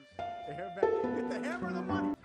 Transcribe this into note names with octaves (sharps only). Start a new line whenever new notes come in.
F5
A4
B3
F#3
G2